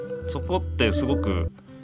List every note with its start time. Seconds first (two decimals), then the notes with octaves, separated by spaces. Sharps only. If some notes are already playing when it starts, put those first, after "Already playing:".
Already playing: B4
0.21 E2
0.51 E2
0.81 D4 D5
1.04 D5
1.10 E2 B4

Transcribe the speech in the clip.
そこってすごく